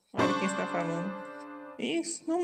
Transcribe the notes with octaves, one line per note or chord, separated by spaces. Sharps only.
C#3 D4 C5 C#6